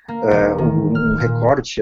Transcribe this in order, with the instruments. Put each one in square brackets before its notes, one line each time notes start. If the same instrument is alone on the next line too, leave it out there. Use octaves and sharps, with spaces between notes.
[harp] A#3
E1
D#3
F6
A#2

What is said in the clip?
uh, um recorte